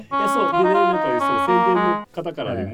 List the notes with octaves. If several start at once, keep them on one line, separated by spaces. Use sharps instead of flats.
C#4
F4
D#4
F4
D#4
C#4
A#3
G#3